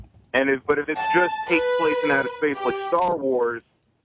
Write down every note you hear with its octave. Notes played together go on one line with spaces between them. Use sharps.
A5
B4
G4